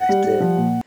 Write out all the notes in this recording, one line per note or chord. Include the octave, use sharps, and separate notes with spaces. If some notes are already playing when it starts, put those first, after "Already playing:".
Already playing: F#5
G3
G3
F3
A#2